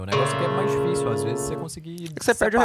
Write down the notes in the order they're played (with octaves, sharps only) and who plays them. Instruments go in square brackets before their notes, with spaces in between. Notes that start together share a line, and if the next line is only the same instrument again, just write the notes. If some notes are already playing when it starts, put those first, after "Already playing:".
[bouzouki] A#2 C#3 A3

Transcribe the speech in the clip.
O negócio é que é mais difícil, às vezes, você conseguir. É que você perde o né?